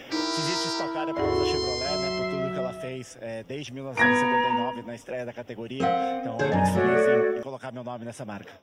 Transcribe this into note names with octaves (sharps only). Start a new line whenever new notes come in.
D#4 E4 G4 A#4
D2 G2 F#4 G#4 A4 C6
F#3 E5
B3 A#5 G#6 A#6 D7
C4 A#4 C5 F5 F#5
D3 G#4 C5 C#5 G6
F#2 B2 D4 D#5 G#5 A#5
A3 F#4 C#5 D5
A4